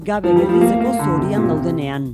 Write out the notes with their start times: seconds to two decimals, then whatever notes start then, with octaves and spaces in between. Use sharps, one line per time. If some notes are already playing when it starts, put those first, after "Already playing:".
0.24 F3
0.36 G3
0.49 F3
0.61 A#3
0.80 A#3
0.99 D3
1.18 C3
1.37 A#2
1.49 C3